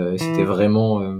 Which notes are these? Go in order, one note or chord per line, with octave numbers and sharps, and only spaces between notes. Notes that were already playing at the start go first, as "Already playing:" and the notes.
E3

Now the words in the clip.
c'était vraiment.